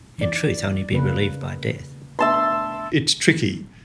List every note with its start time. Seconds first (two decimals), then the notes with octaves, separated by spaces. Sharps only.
0.18 E3 D#4 D5
0.92 C#3 A#3 B4
2.19 A3 B3 D4 E5 A5 C6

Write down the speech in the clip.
in truth, only be relieved by death? It's tricky,